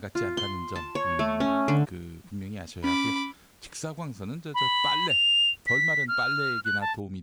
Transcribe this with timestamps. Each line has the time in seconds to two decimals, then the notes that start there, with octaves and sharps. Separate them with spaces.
0.15 F4
0.37 C6
0.75 A5
0.95 C#5
1.19 A3
1.40 C#4
1.68 D3
2.84 C#4 B5 D6
4.55 B5
5.09 F7
5.67 B6
6.08 F6
6.65 F#6
6.81 A5